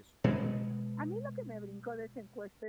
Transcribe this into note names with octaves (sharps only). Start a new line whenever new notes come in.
B2 G#3 B3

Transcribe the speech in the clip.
eso? A mí lo que me brincó de esa encuesta